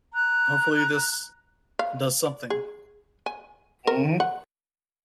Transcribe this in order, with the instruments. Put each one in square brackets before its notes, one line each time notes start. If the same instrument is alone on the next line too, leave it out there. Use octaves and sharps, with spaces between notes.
[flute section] A#5 F#6
[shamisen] F5
D5
G#4
G#5
A#4
F#5